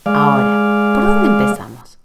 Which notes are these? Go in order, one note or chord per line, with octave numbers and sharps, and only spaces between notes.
G#3 D5 F5